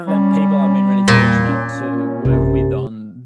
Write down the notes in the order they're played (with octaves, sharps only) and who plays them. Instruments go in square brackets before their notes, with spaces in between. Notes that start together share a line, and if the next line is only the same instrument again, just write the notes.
[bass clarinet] G3 [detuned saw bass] C#4
[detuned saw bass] E2 [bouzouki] A#2
[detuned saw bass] C#4
[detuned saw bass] A1 [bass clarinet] F#2 [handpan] C3